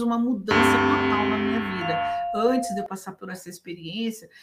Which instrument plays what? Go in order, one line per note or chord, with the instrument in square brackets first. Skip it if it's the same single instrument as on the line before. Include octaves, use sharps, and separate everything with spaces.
[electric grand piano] D2 G2 [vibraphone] C4 G4
[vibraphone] F5